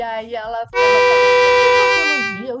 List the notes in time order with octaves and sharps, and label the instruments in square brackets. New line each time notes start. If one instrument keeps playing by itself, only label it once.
[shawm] G4 [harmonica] B4